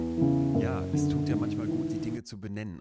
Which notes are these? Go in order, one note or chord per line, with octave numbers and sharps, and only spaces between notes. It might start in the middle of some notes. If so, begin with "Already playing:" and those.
Already playing: E2
C#3 E3
F#2
D3
G#2
E3